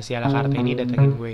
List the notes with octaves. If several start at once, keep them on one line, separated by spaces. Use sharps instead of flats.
C#3
B2
C#3